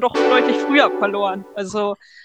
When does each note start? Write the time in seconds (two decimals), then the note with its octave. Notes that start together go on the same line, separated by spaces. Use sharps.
0.14 C#4 D4 F#4 G4 A4 B4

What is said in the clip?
doch deutlich früher verloren. Also